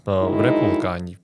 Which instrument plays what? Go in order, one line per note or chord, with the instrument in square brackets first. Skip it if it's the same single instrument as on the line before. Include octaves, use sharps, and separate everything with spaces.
[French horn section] D3 D#3 F#3 G#3 D#4 E4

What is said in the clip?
uh, republikāņi,